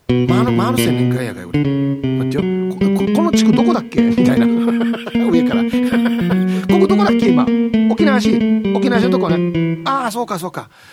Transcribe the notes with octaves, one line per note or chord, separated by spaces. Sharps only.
B2
B2
A#2
A#2
B2
D3
C#3
C3
G3
F#3
G3
G3
G#3
A3
B3
A#3
A#3
B3
A#3
A#3
B3
A#3
B3
A#3
F3
F#3
G3
G#3
A#3
A#3
B3
A#3
A3
G#3
A3
A#3
A3
G3
G3
F#3
F3
E3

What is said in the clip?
回る、回る千年間やかい、俺。待ってよ。こ、ここの地区どこだっけ？みたいな。上から。ここどこだっけ？今。沖縄市。沖縄市のとこね。ああ、そうか、そうか。